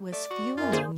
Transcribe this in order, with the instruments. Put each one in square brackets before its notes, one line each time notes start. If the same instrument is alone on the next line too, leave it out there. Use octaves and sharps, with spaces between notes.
[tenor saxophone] A3 [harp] D5
[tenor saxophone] F#4
[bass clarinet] F#2 [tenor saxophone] F4
[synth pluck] A#3 G#4 C5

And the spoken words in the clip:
was fueling